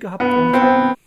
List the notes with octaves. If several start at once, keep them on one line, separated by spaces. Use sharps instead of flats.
B3
C4
B3